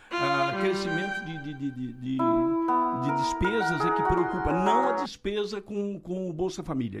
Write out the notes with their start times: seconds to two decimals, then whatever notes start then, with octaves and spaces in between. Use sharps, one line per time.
0.11 F4
0.55 G3
0.89 G5
2.19 E4
2.68 B3
3.09 A#4
3.44 A#4
3.60 F#5
3.80 G#4
4.05 F#4
4.17 C6
4.50 C#4
4.66 F#3
4.83 C#4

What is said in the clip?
a crescimento de, de, de, de de despesas é que preocupa, não a despesa com, com o Bolsa Família.